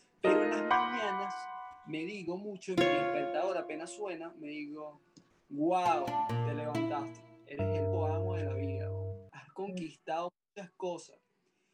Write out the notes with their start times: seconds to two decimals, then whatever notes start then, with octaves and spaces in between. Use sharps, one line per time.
0.25 D#4 F4 A4 A#4 D#5
0.71 F#5 B5 C6 D6 G6
2.78 F4 C#5
5.86 F4
6.07 D4
6.29 A#2
6.75 E4
7.59 G2 A#4 E5